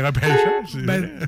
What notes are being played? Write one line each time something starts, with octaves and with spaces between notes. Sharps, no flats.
F#4 G#4 A4